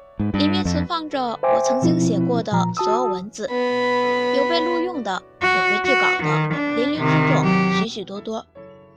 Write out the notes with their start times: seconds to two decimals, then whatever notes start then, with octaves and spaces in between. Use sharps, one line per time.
0.20 G#2
0.34 G2
0.65 F2
1.43 C5 E5 G5 G#5 C6 D6
1.82 B2 F3 C4 E4
2.52 A#2 F3 A#5
2.77 F#4 A5 D#6 E6
3.51 B3 B5
5.42 F#4
5.86 F#4
6.23 D#3
6.54 D4
6.96 C3 D#3
7.42 F#3 G4